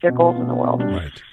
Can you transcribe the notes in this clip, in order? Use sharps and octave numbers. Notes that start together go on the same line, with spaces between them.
B2
B3 F4
B2
B3 F4
B2
G3 D4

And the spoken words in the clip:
their goals in the world. Right.